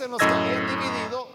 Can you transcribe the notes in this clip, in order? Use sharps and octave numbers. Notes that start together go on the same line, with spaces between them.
F#2 A2 D#5 E6 G#6 A#6